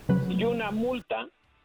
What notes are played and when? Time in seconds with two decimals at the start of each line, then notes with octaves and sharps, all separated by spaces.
0.09 C#3 F#3 B4